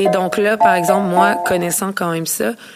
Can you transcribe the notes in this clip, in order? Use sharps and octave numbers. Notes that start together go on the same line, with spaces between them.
F#4 A#4 C#5 D#5 F#5
F5 A5
D#5 F#5
F4 C5 F5 A5
F#5 A#5